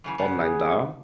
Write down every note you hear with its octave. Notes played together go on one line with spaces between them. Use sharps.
F#2 C#3 E3
C#3 B3
G#4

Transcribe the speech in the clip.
online da.